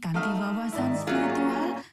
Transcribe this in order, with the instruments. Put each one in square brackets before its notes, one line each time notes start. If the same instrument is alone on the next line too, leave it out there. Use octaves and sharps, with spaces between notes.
[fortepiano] A3 D#4 F5
[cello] G#2 D#3 [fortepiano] E4 D5
[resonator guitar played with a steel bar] F#3 F4 G#4 [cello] A#3 C#4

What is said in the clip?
kanthi wawasan spiritual